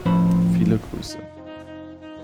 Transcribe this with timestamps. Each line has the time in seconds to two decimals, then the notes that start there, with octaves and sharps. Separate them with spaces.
0.06 A2 F3 C#4 B4 C5 B5